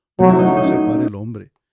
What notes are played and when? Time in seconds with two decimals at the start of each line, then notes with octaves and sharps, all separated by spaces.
0.20 F#3 A3
0.29 E4
0.39 D#4
0.47 C#4
0.56 D#4